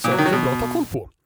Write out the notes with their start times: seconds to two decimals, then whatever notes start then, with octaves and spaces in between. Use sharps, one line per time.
0.04 A#2
0.11 F#3
0.18 D#3
0.26 F#3
0.33 B2